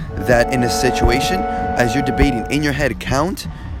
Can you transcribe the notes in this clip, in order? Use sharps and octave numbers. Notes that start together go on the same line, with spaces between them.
A3 A#3 C#4 A4 E5 F#5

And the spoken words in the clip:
that in a situation, as you're debating in your head, count.